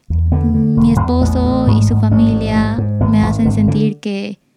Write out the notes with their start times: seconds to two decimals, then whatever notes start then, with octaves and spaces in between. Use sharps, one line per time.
0.10 E2
0.32 D3 B3
0.54 D3
0.77 E1
1.00 E2
1.21 A1 B3
1.44 A1
1.67 G#2
1.89 G#2
2.11 A1 C#4
2.33 G#2
2.55 G#2
2.78 G#2
3.00 G#1 B3
3.22 G#1 E3
3.45 G#1 D3
3.68 D3 E3